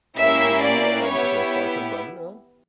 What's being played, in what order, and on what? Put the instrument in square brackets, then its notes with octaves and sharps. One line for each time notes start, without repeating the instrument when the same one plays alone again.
[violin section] A#3 C#4 E4 G4 E5
D5
B3 E4 G4 C#5